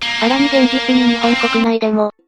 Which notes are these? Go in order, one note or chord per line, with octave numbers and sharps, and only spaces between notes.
A#3
C4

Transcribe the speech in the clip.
さらに現実に日本国内でも、